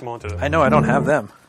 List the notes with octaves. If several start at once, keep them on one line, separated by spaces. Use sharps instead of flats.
F2
D2 D#3 F3 F#3 A3